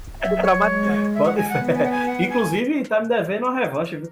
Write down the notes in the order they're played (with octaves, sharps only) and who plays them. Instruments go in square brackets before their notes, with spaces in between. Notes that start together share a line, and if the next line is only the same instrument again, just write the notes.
[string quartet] F#3 [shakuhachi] E5
[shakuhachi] C#5
[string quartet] G#3
[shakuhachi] E5
F#5
G#5
F#5
[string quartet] B3
[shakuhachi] G#5
F#5
G#5
F#5
G#5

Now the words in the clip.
Tô traumatizado. Bota fé. Inclusive, tá me devendo uma revanche, viu?